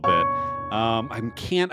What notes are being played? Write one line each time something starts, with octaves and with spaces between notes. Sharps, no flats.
C#5 C#6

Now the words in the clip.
bit. Um, I can't